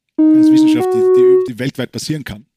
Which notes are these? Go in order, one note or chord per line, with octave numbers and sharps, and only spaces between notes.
D#4
F#4